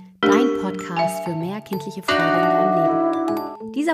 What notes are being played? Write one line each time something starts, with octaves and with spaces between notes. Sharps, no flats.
A3 D4 G4 A#4
E5 G#5
D4 D#4 F#4 E5
E4